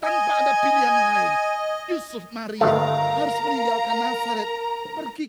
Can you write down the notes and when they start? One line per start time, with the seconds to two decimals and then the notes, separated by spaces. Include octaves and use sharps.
0.03 D#5 G#5
2.61 G1 D#3 A3 A#4 F5 A#5